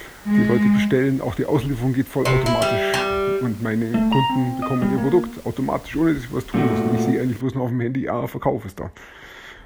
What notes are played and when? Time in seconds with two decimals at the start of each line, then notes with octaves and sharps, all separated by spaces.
0.24 G#3
2.25 C3
2.46 E4
2.62 G3
2.94 G3
3.94 A3
4.12 A#5
4.30 C4
4.62 D#5
4.82 G3
4.98 A#3
6.54 A#2 A3 F#4